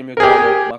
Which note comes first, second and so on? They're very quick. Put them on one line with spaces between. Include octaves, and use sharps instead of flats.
A#4 G#4 G4